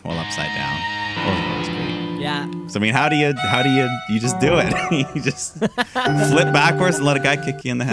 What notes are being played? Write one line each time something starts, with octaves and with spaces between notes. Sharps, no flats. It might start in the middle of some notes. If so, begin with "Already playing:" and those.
G#2 A#5
E3 F3 D4 B4
F#5
E5 F#5
F#3 F#4
C2 F3 G4
F#4
F#4 D5 E5
D3 G4 F5 F#6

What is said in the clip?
while upside down. Those are always great. Yeah. So I mean, how do you how do you you just do it? you just flip backwards and let a guy kick you in the head.